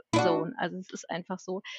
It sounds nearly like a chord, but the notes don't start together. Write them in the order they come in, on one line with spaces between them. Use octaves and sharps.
E4 D4 F#4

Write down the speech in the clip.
zone. Also es ist einfach so,